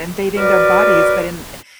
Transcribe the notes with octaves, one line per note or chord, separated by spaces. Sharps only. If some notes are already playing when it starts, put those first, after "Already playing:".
F#4 A#4 B4 C#5 D5